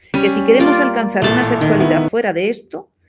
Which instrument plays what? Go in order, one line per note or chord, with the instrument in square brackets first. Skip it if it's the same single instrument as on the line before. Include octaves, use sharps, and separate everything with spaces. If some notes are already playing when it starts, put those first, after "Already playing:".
[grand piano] G3 D#7 [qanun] C#4
[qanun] A#3 F4 D5
[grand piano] A1 A#2 E4 [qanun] A3 A5
[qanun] D#3
[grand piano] B3 E4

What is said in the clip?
que si queremos alcanzar una sexualidad fuera de esto,